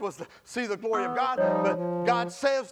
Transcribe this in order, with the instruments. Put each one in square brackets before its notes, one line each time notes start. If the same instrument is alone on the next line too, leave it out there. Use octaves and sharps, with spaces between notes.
[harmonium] B3 [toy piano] C#6 E6
[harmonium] F3 G3 D#4 [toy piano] C#5
[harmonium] F3